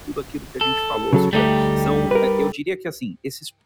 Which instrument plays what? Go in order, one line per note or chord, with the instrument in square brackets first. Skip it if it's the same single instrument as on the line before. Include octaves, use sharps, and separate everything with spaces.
[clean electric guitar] A4
[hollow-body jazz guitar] C#3 F#3 A4
[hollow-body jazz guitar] D2 A3 [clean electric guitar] G3 D#4 G4
[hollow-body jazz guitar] A#4 B4